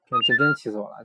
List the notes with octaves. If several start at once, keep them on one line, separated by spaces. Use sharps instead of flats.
D#6
F7
A6
F6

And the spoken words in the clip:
真真真气死我了。